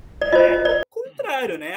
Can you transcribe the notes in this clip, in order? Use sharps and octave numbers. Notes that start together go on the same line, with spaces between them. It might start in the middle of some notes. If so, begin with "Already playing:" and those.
D5
F4 C5 D#5
D5